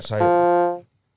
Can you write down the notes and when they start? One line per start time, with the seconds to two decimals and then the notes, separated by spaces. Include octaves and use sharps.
0.20 F3